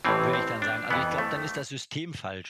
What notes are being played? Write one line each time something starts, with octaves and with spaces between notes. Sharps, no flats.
A1 A2 E3 C4
C4
D4
F2 E3 B3
A3